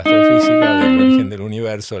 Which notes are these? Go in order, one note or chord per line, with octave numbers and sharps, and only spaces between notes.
D#4
D#4
D4
C4
C4